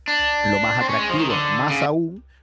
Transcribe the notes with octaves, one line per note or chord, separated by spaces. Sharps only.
D4
C4
C#4
G#3
F3
D#3
D3
C#3